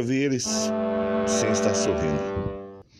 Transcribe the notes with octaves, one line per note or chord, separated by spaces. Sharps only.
G2 A3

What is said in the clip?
vi ele sem estar sorrindo.